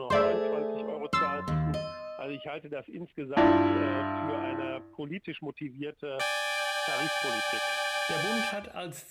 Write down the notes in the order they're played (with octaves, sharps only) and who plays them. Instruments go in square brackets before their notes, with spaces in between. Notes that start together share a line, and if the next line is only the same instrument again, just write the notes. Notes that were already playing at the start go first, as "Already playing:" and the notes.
[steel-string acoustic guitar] A3 G#4 [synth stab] C5 D5 E5
[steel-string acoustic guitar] F#2 [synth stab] C6 E6 A6
[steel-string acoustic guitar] D#2
D#5
[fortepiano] G2 E4 F4 D5
[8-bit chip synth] D5 G5 G#5